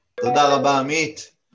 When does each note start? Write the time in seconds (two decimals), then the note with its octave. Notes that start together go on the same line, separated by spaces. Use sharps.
0.18 B4
0.26 F#5
0.34 D5
0.42 A4
0.50 C5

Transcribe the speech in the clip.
תודה רבה, עמית.